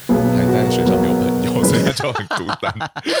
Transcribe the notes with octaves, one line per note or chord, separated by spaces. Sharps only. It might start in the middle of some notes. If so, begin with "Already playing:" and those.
B1 B2 F#3 B3 G#4
F#4
A#4
B1 B2 F#3 B3
F#2 E3 G#3 C#4 B4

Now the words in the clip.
还在学校没有朋友，所以他就很孤单，